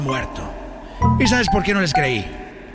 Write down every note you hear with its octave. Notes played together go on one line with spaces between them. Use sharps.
C6
E2 B2 F#3 A3 B5
A5
G5
F#5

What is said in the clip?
muerto. ¿Y sabes por qué no les creí?